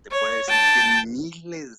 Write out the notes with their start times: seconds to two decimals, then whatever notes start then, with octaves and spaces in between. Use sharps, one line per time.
0.12 C#5
0.49 G5 A5